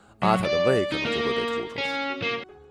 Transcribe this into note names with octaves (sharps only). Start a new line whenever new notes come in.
F#3
D5
D#4
A#3 A#4
C#4
A#3